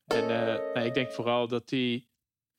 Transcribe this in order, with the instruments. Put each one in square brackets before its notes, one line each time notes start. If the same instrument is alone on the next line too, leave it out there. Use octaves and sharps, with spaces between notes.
[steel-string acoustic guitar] A3 C#4 C#5 [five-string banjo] A4 [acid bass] A#4 [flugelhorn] D#5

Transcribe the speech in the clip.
En eh, nou, ik denk vooral dat hij